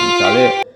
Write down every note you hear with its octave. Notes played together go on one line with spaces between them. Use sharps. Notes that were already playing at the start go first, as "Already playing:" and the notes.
Already playing: F4
G4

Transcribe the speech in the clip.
Misalnya